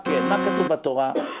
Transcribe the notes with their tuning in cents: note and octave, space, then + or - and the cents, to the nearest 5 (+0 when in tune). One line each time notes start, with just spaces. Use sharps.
F#3 -15 C4 +0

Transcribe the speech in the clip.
כן. מה כתוב בתורה?